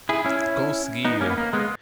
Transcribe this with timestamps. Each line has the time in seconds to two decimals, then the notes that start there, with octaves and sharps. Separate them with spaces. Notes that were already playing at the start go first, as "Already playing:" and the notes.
0.09 E4 G#4
0.25 C#4 E4
1.05 B3 D#4
1.21 A#3 C#4
1.30 B3
1.38 A#3
1.53 G#3 B3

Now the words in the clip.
conseguir